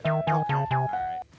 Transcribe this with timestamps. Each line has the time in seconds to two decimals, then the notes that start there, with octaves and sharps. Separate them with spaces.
0.04 D#3 E5
0.27 D#3 G#5
0.49 C#3 A5
0.71 C3 G#5
0.93 F#5